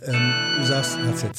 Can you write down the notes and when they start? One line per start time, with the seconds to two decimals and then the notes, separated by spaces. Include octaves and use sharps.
0.13 B2 D3 E3 A3 E4 A4 F#6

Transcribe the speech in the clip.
ähm, du sagst, hast jetzt